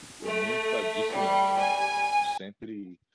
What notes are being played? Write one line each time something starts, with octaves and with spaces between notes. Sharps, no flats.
A3
G3
G#5